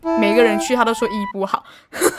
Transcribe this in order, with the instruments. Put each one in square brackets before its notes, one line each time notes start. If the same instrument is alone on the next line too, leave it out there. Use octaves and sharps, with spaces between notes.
[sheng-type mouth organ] E4 [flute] A5
[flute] G5
A5
B5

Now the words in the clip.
每个人去，他都说医不好，